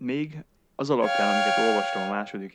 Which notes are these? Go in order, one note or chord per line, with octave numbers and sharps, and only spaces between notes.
C#5 F5 G5